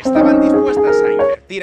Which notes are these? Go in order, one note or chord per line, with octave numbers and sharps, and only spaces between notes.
C4
D#4
C#4
G#4
G#4
A#4
C#5